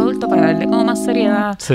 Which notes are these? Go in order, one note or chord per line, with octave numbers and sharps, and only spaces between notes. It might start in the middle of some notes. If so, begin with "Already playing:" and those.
Already playing: G#3 C4 D#4 F#4
F5
G#3 C4 D#4 F#4 E5
A3 C4 D#4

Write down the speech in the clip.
adulto para darle como más seriedad